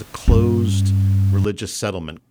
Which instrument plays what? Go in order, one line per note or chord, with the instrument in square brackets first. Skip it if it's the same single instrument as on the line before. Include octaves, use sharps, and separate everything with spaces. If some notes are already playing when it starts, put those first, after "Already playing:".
[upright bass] G2 C#4